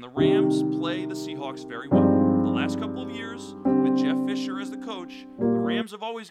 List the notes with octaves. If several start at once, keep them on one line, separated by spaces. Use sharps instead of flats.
C3 D#3 G3
G2 F3 G#3 C4 D#4
D3 G3 C4
A#2 G3 A#3 F4